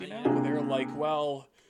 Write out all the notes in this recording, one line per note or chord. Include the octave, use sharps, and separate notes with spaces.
C3 A#3 D4 F4 G#4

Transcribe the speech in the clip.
You Uh, know, yeah. they're like, well,